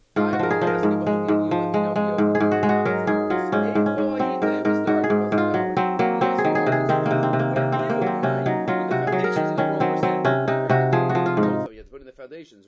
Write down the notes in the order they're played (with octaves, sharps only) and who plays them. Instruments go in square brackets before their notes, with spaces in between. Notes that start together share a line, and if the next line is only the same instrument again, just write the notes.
[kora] G#2 F4
F#4
F3 A#4
G#4
F3
A#4
G#2
G#3
G#2
F3
G#3
G#3
G#2
G#4
G#2
F#4
G#3
F#4
F#3 A#4
G#2 G#4
F#3 F4
G#2 C#4
G#2
C#4
G#2
F#3 C4
G#2 A#4
G#2 A#4
G#2 F#4
G#4
G#2
G#2
F4
F#3
F#3 C4
F#3 A#3
F#3 C4
G#4
D#3
G#4
C3
G#4
D#3 C4
A#3
C3
C4
C3
A#3
C3 A#3
C4
C3
A#3
F#3 C4
C3 C#4
F#3 D#4
F#3 F4
C3 F#4
G#4
F#3
A#4
D#3
D#3 C#4
F#3 C4
F#3 C4
C3 C#4
C3 D#4
C3 F#4
F3 G#4
F#4
F3
F4
G#2
D#4